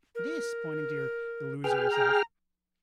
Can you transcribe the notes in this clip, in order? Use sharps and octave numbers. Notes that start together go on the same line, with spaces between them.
A#4
G#4 B4 G5 F6
A#5